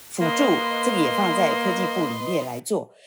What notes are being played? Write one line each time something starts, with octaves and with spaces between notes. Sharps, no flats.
A#3 B4 D#5 C6